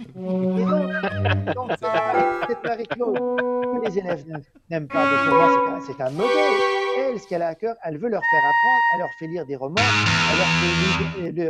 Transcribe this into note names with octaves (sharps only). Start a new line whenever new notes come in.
F#3
D#5
G2
A3 A4 E5
G#5
F4 G4 B4 G5 G#5 E6
B3
C#4
B4 B5
G4 B4 G5 C#6 B6
A#5
G#2
E2